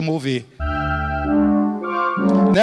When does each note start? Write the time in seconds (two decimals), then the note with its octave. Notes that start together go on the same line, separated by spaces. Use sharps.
0.59 D2 E5 G5 E6 F6 G6
1.24 G#3 D4 F#4
1.80 F4 C5 C#6 D6 F6
2.16 F#3 G3 A3 C#4 F4 A4